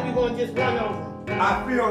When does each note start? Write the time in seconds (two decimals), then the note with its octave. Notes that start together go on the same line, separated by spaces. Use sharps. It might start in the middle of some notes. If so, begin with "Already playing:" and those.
Already playing: C#3 E3 G3 B3
0.56 B2 G#3 C4
1.27 B2 G#3 C4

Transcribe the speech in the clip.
them, you're gonna just run over them. I feel